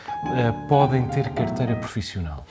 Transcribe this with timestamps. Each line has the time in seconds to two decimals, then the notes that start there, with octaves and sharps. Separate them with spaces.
0.08 G#5
0.22 D2 D3 F#3 G#5
0.73 F#5
0.79 E1 D2 C3 G5
1.09 F5
1.37 B1 A2 F#3 E5
1.67 D#5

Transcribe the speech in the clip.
uh, podem ter carteira profissional.